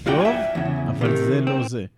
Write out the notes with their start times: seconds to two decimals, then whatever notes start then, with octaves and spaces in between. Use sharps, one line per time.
0.06 B1 F4 F#4 D5 G5
0.21 E5 G#5
0.55 E2 C#3
1.01 C3 D#3
1.47 C4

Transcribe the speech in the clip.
טוב. אבל זה לא זה.